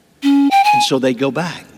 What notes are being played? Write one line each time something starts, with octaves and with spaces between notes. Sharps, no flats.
C#4
G5
G#5